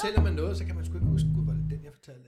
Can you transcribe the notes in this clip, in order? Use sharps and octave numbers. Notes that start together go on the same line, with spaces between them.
E2
G#1 B2 D#3